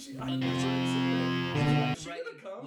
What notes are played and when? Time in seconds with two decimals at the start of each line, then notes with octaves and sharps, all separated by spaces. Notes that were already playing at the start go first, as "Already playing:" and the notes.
0.13 C3
0.42 C4 F4
1.55 B2 D3